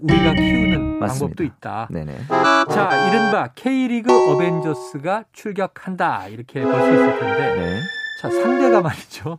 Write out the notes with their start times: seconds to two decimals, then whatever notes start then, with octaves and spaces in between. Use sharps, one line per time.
0.09 D1 C2 D3 F#3 E4 G4
0.37 D#4
2.31 C3 F3 C4 E4 G#4
2.44 C#4 E4 D6 E6 F#6
2.67 B2 D3 D#3
2.90 C#3 G5 G6
4.09 F#4 D#5 G5 A5 A#5 C#6
6.56 C4 G#4 B4 E5
7.09 A#4 G5
7.56 A6
8.23 F4 C#5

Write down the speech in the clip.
우리가 키우는 맞습니다. 방법도 있다. 네네. 자, 이른바 K리그 어벤져스가 출격한다. 이렇게 볼수 있을 텐데. 네. 자, 상대가 말이죠.